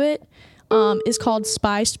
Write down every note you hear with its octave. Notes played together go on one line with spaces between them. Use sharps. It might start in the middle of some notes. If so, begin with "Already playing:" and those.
A4